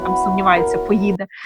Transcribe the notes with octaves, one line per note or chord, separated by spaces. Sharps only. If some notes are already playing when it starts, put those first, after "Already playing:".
Already playing: F#3 B3 E4 B4
A#4